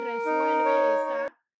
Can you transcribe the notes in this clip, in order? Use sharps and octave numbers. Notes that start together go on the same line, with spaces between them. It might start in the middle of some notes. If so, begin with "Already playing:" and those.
Already playing: A#4
D#4
C#5
C#5